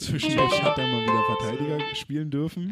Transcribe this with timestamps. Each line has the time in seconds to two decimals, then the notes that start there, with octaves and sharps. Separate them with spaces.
0.23 D#4
0.38 F#4 C5
0.51 G4 D5
0.65 A4 D5
0.79 A4
1.08 C5
1.80 A4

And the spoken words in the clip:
Zwischendurch hat er mal wieder Verteidiger So. spielen dürfen.